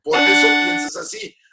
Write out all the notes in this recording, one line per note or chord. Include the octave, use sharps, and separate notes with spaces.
D4 F#5